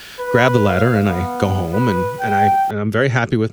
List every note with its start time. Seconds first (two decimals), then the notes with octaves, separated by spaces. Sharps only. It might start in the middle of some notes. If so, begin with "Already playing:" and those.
0.19 B4
0.69 F5
1.07 B3
1.73 B4
2.19 G5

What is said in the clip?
grab the ladder and I go home and, and, I, and I'm very happy with